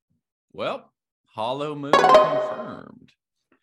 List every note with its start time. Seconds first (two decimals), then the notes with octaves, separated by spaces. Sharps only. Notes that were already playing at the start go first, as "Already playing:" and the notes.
1.93 C#5
1.99 B4
2.04 F#5
2.09 C5
2.14 D#5